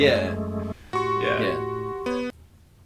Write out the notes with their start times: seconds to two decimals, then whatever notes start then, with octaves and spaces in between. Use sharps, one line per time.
0.01 F#2 G#3 A3
0.93 A2 F#4 G4 C6 C#6
2.06 B3 C#5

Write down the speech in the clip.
Yeah. yeah. Yeah.